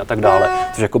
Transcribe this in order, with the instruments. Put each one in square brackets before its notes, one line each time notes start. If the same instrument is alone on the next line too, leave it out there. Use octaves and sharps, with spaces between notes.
[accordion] F#4